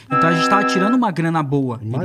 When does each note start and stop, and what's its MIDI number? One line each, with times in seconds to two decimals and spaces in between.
0.11 0.93 47
0.11 0.93 60
0.11 0.93 80
0.11 0.93 88